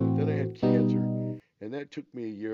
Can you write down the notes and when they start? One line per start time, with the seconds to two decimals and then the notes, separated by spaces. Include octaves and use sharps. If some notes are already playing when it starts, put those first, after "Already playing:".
Already playing: A2 E3 A3 C4 F#4
0.63 B2 G3 B3 D#4